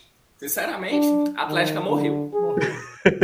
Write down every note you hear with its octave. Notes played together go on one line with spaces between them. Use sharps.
D4
D#3
D3
G#4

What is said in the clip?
Sinceramente, a Atlética morreu. Morreu.